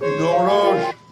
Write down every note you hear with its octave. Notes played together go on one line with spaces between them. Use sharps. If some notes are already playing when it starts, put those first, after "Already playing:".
G#4 C5 C#5
F5
A3 G#5
F4 A#4 G5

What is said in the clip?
une horloge.